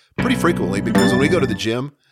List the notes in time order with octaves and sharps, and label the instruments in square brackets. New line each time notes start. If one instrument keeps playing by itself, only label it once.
[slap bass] B1 C#3
[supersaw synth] G2 A6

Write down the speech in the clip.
pretty frequently because when we go to the gym,